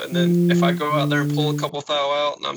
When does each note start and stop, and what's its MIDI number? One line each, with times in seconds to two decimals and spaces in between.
0.12 0.75 53
0.90 1.65 50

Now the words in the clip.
And then if I go out there and pull a couple thou out and I'm